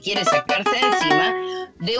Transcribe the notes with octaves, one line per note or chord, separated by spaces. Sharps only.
D5 F#5
E5
D5 F#5
D5 F#5
G#4
G#4
F#4
E4
F#4